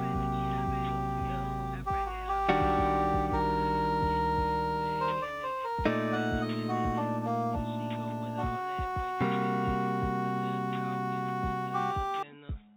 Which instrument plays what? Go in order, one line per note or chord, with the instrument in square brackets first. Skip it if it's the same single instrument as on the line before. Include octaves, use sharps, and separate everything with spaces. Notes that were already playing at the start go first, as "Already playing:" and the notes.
Already playing: [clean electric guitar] C3 F#3 A#3 F#4 [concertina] G4
[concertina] G4
F#4
G4
[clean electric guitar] D#3 G3 D4 F#4
[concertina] A#4
C5
D5
C5
A#4
[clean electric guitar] A#2 A3 D#4 [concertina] D5
[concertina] F#5
D#5
F#4
D4
A#3
D4
F#4
[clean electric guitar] C3 G3 A#3
[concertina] G4